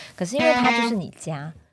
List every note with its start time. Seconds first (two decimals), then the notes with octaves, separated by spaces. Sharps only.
0.40 B3
0.64 A#3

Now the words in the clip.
可是因为它就是你家，